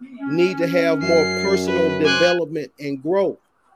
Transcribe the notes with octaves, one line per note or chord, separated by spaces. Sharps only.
C#4
F#2 C7
B4
C5 G#5 C6 D6 F#6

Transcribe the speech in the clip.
need to have more personal development and growth.